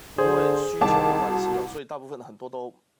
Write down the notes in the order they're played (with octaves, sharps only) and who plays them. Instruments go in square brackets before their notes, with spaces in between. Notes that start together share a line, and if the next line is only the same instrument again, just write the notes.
[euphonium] D3 [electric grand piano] G#4 [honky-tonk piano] C5
[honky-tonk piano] C2 A5 D6 [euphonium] D#3
[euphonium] F#4